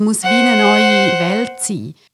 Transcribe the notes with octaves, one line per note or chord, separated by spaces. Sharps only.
C5 F#5